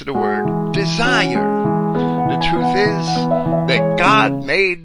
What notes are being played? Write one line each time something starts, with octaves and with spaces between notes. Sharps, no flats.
G#3 F#4
E3
E3
C#4 F#4
G#3
E3
B3 G#4
F#5
E3
G#5
B3
F#5
E3
F#5
B3
E5
E3
E5
G#3 C#5
C#3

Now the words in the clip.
of the word desire? The truth is that God made